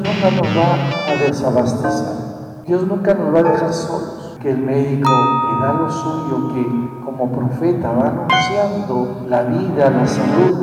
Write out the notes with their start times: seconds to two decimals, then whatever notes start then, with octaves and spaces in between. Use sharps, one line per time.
0.05 F3 G#4
0.23 C#3 A#3
0.43 A2
0.62 C#3
0.91 D5
1.08 F#4
1.83 D#4 A4 C#5 F5 C6
3.45 A4 A#4 D5 G#5 A5
5.05 A#5 D#6
8.30 F#5 C6
9.65 D3 G#3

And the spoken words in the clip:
nunca nos va a desabastecer, Dios nunca nos va a dejar solos. Que el médico que da lo suyo, que como profeta va anunciando la vida, la salud,